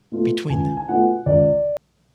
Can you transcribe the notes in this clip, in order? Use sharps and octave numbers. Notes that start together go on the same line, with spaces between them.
B2 A3 F4
C#2 G#5
G#5
B2 A3 F4 F#5
C#2 D5